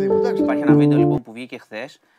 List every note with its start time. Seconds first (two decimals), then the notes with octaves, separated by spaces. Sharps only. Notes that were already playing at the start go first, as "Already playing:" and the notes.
Already playing: G3
0.10 A4
0.39 D4
0.69 D3
0.97 F4